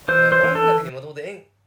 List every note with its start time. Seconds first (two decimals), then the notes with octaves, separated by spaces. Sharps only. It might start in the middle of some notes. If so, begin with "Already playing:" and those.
0.08 E3 C5
0.32 C5
0.44 E3
0.55 A4